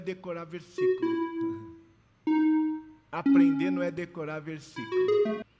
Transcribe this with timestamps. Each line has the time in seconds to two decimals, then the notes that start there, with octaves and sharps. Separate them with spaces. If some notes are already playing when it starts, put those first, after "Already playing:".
0.78 F#4
1.02 E4
2.27 D#4
3.26 C#4
4.76 E4
4.92 F#4
5.08 G#4
5.25 A3